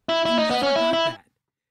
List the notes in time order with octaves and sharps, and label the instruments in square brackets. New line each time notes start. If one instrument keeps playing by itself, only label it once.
[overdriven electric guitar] E4
E4
D#4
B3
C#4
E4
E4